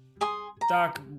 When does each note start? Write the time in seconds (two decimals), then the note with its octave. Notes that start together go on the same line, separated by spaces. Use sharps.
0.21 G#4 G#5 C6 D#6
0.61 A#5